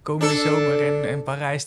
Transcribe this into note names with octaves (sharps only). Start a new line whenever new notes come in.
D4 A4